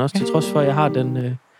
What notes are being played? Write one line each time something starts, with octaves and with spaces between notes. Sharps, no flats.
A#3 G4
G3
G3
D#3